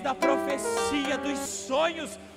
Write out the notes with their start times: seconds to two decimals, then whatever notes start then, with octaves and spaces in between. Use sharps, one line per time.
0.22 E4 G4
0.50 G#3
0.64 A#4
0.77 G4
1.04 C3 C#4